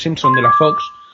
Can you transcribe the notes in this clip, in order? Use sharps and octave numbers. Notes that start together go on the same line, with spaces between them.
C6
G#6
D6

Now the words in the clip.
Simpsons de la Fox,